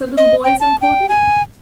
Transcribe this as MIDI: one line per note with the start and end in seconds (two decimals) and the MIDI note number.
0.17 0.36 75
0.44 0.56 79
0.60 0.76 81
0.81 1.06 79
1.09 1.42 80